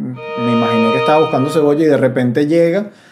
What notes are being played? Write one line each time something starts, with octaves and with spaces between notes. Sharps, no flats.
A#4 D#5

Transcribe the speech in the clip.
me imaginé que estaba buscando cebolla, y de repente llega